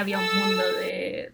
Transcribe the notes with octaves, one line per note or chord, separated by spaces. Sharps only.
A4 E6